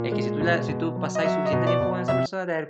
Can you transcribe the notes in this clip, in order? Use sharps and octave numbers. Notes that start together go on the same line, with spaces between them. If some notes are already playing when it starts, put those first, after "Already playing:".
Already playing: A#2
G#3
B2
B2
F#3
D#5
F#3 E5
D#5
B2
D5
B2
C3 E5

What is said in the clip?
Es que si tú, la, si tú pasáis suficiente tiempo con esa persona, te das